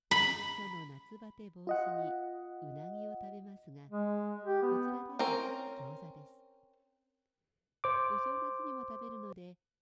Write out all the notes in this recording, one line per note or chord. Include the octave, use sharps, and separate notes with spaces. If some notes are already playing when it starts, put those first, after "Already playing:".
B5
F4 D#5 F#5
G#3
G4
B3
C4 C#4 A#4
C5 D6